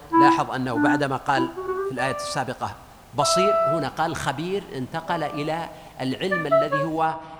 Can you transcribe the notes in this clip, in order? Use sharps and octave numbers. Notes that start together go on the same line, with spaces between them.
E4
D4
E4
F#4
F#4
G4
D5
E5
D5
D5
E5
C#5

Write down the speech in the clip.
لاحظ أنه بعدما قال في الآية السابقة بصير هنا قال خبير انتقل إلى العلم الذي هو